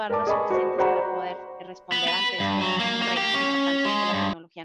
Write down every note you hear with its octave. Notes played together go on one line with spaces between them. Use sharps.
A#4 B4 D5 A5 D6
G#4 A#4 D#5 A5 B5 C#6
F#4 C5
F#4 C5 D5 F#5 A#5 B5
B3
B4
G2
F#3
A#3
A#3
G4
C#4
G#3
G2